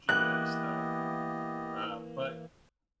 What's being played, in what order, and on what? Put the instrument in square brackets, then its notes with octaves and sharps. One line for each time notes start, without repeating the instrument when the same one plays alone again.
[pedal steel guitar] E3 A#3 [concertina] B3 G4 D#5 [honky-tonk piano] F#6